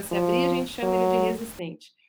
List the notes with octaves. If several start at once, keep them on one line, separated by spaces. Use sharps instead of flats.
F3
F#3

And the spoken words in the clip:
se abrir, a gente chama ele de resistente.